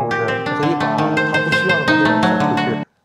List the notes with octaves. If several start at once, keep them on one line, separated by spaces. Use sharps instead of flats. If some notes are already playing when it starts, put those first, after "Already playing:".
Already playing: A#2 D#3
G4
C4
D4
D3
A3
D#3
C5
C5
C5
C5
D#4
A3
F#3
D3
F#4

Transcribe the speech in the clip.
不是，他可以把他不需要的那些人甩出去。